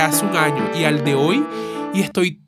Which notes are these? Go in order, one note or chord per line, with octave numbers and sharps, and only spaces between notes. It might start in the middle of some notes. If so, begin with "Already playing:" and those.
Already playing: D4
E3
A4
G3
A#3
E3
E3
A3
D4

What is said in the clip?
hace un año y al de hoy y estoy